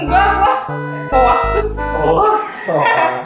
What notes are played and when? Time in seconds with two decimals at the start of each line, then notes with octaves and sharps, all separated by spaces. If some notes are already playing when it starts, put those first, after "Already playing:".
0.07 B1 D#4 A4
0.69 D3 B4
1.12 F#1 A#4 E5 E6
1.44 G#1
1.77 D4 B4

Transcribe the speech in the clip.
enggak, wah. Hoax tuh. Oh. Oh.